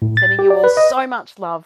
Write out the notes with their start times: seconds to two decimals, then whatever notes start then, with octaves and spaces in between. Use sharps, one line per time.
0.02 A2
0.17 A6
0.39 G4
0.50 D5
0.64 B4
0.77 D#5